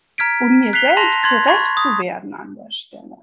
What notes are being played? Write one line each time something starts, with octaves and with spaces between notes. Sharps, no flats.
A#5 F6 G#6 B6 D7
F#6 B6 C7 F7 G7
A5 C6 A#6 F7
C6 F#6 G#6 A6
B5 C#6 G#6 A6
D#6